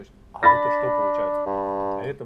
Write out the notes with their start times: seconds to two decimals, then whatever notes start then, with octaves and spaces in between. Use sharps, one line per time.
0.43 D4 B5 A6 A#6
1.46 G2